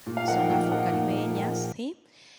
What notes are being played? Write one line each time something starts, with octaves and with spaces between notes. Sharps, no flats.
A#2
F5
F3 A#3 D#4 F#5
G5
A#2 G5
F3 A#3 D#4 F#5
A#2
F3 A#3 D#4
A#2 G5